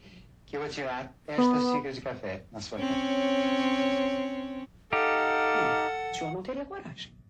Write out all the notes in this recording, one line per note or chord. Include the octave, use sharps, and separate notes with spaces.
B3
C4 C#4 C#5
D#4 G4 A4 F5 F#5